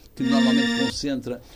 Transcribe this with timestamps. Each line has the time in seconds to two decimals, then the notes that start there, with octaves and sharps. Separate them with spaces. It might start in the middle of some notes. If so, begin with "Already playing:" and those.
0.16 A#3 A#5 A6